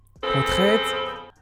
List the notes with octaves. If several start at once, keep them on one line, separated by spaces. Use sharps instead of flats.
F2 C#3 B3 C4 A4 C5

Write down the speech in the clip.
retraite